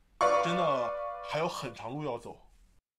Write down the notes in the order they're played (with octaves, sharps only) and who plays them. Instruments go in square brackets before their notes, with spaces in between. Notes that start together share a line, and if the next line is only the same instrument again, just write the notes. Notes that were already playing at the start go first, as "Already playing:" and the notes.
[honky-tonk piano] B4 D5 F5 C#6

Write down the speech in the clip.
真的还有很长路要走，